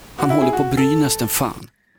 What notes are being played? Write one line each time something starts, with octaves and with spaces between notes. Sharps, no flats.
F#4
E4
G#4
F#4
A4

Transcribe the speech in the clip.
Han håller på Brynäs den fan.